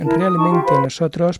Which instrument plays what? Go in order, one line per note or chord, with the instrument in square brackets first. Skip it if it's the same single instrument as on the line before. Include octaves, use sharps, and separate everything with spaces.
[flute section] E4 A#4 A5
D#6
D#4 A5 C#6
F4 G4
B4 C5 F5 B5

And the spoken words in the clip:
realmente nosotros